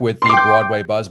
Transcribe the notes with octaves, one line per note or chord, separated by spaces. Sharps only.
G5 C6 D6 G6 C7